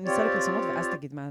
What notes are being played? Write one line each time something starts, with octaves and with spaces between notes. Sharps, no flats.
C4 F4 G4 C#5 D5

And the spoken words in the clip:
נצא לפרסומות, ואז תגיד מה